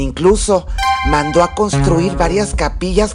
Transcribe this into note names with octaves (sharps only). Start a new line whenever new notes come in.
G5 C6
C#3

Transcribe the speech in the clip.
incluso mandó a construir varias capillas